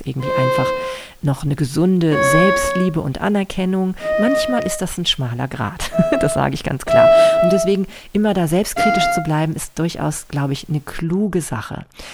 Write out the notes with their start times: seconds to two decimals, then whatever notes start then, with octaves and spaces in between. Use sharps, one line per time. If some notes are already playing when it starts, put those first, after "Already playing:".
0.23 C5
2.14 C#5
4.03 D#5
5.93 E5
6.88 E5
8.78 F5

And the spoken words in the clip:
irgendwie einfach noch eine gesunde Selbstliebe und Anerkennung? Manchmal ist das ein schmaler Grad, das sage ich ganz klar. Und deswegen immer da selbstkritisch zu bleiben, ist durchaus, glaube ich, eine kluge Sache.